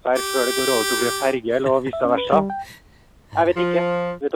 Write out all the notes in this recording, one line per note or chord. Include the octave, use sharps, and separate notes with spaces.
G4
E5
C#4
B4
G3
G5
F3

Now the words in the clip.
være før det går over til å bli en ferge, eller vice versa? Jeg vet ikke. Vet